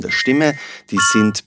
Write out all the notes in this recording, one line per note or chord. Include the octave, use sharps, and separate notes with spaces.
A#6 C7
C#6 F6 A6 F#7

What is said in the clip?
der Stimme. Die sind